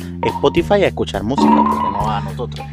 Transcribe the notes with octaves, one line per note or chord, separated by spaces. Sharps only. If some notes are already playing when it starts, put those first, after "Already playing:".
A#5
A3 D4 F#4 A#5
A#5
B5
C6
B5
A#5